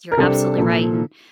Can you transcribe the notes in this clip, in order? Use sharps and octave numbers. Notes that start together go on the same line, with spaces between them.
A#4
C3 G3 D4 A4
A#2 F3 A#3